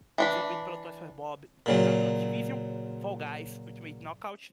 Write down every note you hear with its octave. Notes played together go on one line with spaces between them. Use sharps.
E3 D4 B5
A#2 C#3 F#3